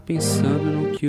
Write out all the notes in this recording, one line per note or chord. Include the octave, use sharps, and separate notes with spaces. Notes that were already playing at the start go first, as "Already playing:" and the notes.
G#2 D#3 G3 A#3 G4